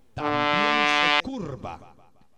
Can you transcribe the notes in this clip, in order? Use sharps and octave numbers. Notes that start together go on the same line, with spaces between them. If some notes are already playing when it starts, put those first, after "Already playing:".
D3